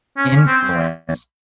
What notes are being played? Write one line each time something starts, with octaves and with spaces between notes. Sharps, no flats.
C#4
C4